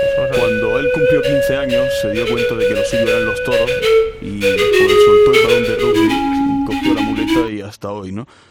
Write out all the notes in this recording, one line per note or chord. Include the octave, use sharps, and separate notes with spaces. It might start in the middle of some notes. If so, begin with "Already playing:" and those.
Already playing: C#5
B4
C#5
C#5
B4
A4
B4
B4
C#5
C#5
B4
C#5
B4
A4
B4
G#4
F#4
G#4
A4
B4
B4
G#4
E4
C#4
C#4
D#4
C#4
D#4
E4